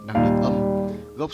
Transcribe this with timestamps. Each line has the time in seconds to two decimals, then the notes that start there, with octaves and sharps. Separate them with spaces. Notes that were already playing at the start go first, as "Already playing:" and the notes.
0.15 D#2 A#2 G3 F5